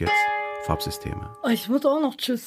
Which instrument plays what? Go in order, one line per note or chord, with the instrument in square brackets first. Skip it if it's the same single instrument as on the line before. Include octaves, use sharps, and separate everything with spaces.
[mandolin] G#4 D5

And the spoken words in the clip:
jetzt Farbsysteme. Oh, ich muss auch noch Tschüss